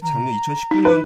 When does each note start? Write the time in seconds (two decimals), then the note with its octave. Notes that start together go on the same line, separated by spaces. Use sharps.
0.03 A#5
0.71 D#4
0.85 B4